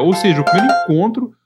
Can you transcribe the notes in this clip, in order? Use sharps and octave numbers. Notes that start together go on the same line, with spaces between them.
F4 A4 C5
F5
G5
F5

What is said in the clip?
ou seja, o primeiro encontro